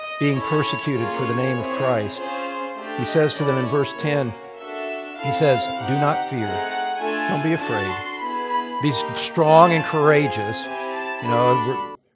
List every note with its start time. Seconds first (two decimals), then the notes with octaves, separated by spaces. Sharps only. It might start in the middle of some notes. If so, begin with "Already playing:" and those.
Already playing: D#5
0.34 C#4 E4 A4 C#5
0.94 A#3 C#4 F4 G#4 C#5
1.55 C4 E4 G#4
2.15 C#4 F4 G#4 C5
2.76 A3 D4 G4
3.05 D#5
3.35 C#4 E4 A4 D5
3.66 C#5
3.96 A#3 C#4 F#4
4.57 D4 F#4 A4 E5
5.17 C4 E4 A4 F5
5.78 C4 D#4 G4 F#5
6.38 A3 C4 D#4 G#4 F#5
6.99 A3 D4 F4 A4 G#5
7.59 D4 F#4 A4 A5
7.89 C6
8.20 B3 E4 G#4 B5
8.50 B5
8.80 A#3 D#4 G4
9.41 A3 C#4 F4 A5
10.01 C4 F4 G#4 G#5
10.61 C4 E4 G4 G#5
10.92 A5
11.21 D4 F#4 A4 B5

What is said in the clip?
being persecuted for the name of Christ. He says to them in verse 10, he says, Do not fear. Don't be afraid. Be strong and courageous. You know,